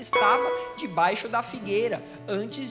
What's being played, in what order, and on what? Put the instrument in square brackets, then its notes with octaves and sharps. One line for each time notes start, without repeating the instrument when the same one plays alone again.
[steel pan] B4 C#6